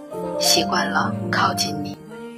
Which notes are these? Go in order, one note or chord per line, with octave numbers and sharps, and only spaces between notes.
F3 A4
C5
F3 D5
F5
G2 F5
G2
A2
F3
G2 F5
D3